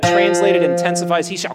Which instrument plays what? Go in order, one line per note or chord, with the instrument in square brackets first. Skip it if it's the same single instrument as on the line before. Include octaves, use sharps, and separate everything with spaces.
[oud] F3